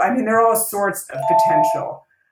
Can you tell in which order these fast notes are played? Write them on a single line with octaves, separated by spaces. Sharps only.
E5 F5 A5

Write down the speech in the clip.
I mean there are all sorts of potential